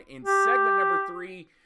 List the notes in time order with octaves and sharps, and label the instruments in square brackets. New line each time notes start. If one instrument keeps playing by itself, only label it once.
[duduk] G4